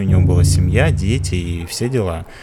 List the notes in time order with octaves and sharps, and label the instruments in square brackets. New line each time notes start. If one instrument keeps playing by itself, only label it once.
[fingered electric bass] C#2 F#2 A#2 D3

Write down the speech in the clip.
У него была семья, дети и все дела.